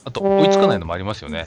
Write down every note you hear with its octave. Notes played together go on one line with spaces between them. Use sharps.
G3